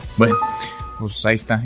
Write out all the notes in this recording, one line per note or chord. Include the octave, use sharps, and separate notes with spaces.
A#4
D#6
A5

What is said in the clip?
Bueno, Pues ahí está.